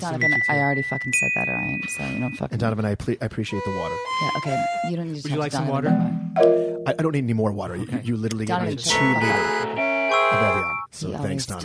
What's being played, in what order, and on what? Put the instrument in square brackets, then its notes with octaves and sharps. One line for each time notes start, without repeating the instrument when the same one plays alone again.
[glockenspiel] B6
D#7
[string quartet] B4
C6
F5
[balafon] E3 F3 G#3 B3
F4 A#4 C#5 D#5 E5 F#5
[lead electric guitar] G#2 C3 [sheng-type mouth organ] A4 B4 C#6 [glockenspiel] A#5 [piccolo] B6
[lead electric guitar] F#3 A3 [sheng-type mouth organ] G#4 B5 F#6 [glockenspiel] G#5
[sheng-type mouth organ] C#4 [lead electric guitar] A#4 E5 [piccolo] D7
[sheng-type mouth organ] G#4 C5 G5 [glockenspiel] G#5 C#6 E6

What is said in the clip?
to meet Donovan. you. I already fucking said that. All right. So you don't fucking. And Donovan, I, ple- I appreciate the water. Yeah. Okay. You don't need to. Would you talk like to some water? Anymore. I, I don't need any more water. You, you literally got Donovan, me a two liter up. Okay. of Evian. So He thanks, Donovan.